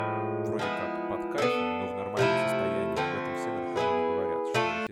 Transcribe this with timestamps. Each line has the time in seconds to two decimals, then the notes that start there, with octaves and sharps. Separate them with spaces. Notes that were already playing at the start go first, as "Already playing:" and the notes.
Already playing: A2 F3 G#3
0.59 F3 G#3 B3 E4
1.38 B3 D4 A4
2.17 C3 F3 A3 E4
2.96 D3 F3 A3 C4
3.76 B3 E4 G#4 B4
4.54 A3 D4 F4 A4